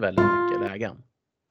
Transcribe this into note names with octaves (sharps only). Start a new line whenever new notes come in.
F4